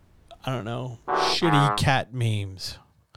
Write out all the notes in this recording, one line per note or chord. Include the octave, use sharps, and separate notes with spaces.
B1 A#2 D3 E3 F#4 G4
G#2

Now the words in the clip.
I don't know, shitty cat memes